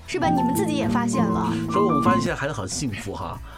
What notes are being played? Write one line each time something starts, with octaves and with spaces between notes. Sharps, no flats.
C3 F3 A#3 G5
A5
A2 E3 A3
A#2 G3 A#3
A2 F3 A3 C6
C6
A2 E3 A#3
D6
E3 A#3 C6
D6
A#2 A3 C4 C6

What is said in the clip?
是吧？你们自己也发现了，所以我们发现现在孩子很幸福哈，